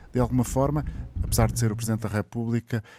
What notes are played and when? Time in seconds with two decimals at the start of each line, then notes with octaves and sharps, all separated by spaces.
0.19 G#3
0.33 G#3
0.48 G#3
0.62 G3
0.73 F3
0.83 D#3
0.95 C#3
1.16 G2
1.27 G#2
1.38 A#2
1.49 A#2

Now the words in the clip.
de alguma forma, apesar de ser o Presidente da República,